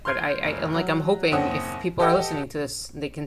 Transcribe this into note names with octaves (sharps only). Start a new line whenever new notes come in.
C6 F6 G6 G#6 C7
F1
F#3
F#1 D#2 C4 C#4 F#5 D#6
G4 A4 B4 D#5 F#5 G5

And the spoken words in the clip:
But I, I, am like, I'm hoping if people are listening to this, they can